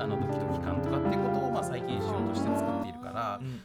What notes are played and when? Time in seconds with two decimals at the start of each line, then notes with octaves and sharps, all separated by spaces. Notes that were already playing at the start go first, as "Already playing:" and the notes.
Already playing: A2 C#3
0.10 G4
0.19 C#3
0.29 D4
0.48 F2 D4
0.67 D4
0.77 C#3
0.86 E4
1.05 G3 F4
1.16 G4
1.28 F4
1.33 G3
1.62 F3 F4
1.81 G4
1.90 G2
2.00 A4
2.18 A#3 E4
2.36 C#4
2.47 A#3 D4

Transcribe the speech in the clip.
あのドキドキ感とかっていうことをまあ再現しようとして作っているから、うん。